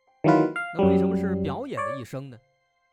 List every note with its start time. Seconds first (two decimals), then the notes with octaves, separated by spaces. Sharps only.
0.24 D#3 E3 F#3 A#3 F4 B4
0.56 F5
0.79 F#2 F#3 G3
1.77 C#5 D5